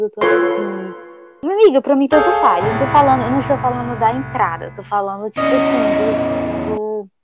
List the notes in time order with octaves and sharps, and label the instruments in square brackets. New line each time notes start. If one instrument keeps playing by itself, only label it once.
[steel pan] F4 A4 B4 C#5 C6
[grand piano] G#4 A4 C#5 F5 A5 G6
C2 A2
[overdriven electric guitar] E2 C#4 [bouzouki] D#5